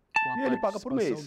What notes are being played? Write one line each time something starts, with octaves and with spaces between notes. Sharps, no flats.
A5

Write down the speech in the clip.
Uma e ele paga por mês.